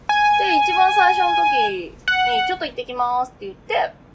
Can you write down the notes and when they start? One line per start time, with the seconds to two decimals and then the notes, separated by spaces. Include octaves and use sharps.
0.09 G#5
2.08 F#5